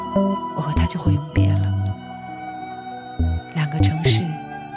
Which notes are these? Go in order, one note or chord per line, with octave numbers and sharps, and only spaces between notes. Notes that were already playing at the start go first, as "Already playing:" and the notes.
G3
E2
G2
G2
E2
G2
C3
A2